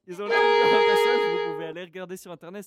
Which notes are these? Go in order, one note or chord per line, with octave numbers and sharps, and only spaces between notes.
G#4 A#4